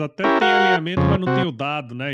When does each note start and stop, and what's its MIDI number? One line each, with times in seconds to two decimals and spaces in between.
0.24 0.39 61
0.24 0.39 64
0.24 0.39 67
0.24 0.39 70
0.41 0.76 66
0.41 0.76 70
0.41 0.76 77
0.41 0.76 78
0.97 1.16 41
0.97 1.16 49
1.27 1.43 48
1.27 1.43 66